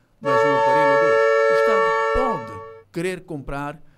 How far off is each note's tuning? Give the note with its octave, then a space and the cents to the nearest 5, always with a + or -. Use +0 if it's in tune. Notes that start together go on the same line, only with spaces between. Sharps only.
A4 +30 C#5 +30